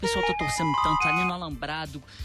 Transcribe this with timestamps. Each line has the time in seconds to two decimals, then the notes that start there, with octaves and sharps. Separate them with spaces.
0.03 A#4
0.23 G#5
0.39 D#5 C7
0.57 B5
0.74 C6 D#6
1.00 F#5 D#7